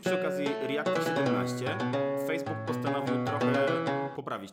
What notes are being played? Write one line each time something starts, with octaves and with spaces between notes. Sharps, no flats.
F#3
A3
F#3
E3
E3
C#3
B2
A2
B2
C#3
A2
B2
C#3
B2
A2
B2
C#3
E3
C#3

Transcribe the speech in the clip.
przy okazji Reacta 17 Facebook postanowił trochę poprawić